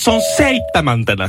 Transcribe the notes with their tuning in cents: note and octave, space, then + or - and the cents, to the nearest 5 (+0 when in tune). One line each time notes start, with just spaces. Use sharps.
C#5 +45 E5 -25